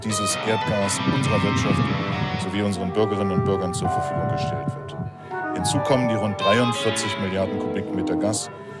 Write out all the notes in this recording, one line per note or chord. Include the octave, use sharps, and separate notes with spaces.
D#5
B1
A5
B4
C2
G3
C3
C#3
G2
F#3
A#3
G4
F#1 D3 E5 F#5 C6
F#4 F#5 A#5
D#4
G#5
D5 G5 A5 B5
A#4 D6 C#7
C5
G#4
C#4
A2
E4
D#3 A3 B3
F2 D#3